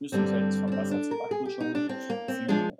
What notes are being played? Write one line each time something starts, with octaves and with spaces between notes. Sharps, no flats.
G2 D3 G3 C4
D4
C4
D4
A#4
G#4
G4
D#4
D4
C4
A#3
C4
F3 G#3 D4